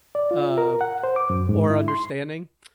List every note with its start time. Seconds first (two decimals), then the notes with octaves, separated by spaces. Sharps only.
0.15 D5
0.31 F4
0.58 A#4
0.81 F#5
1.04 C5
1.16 D6
1.30 F#2
1.49 G#2
1.70 E4
1.88 C6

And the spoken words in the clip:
uh, or understanding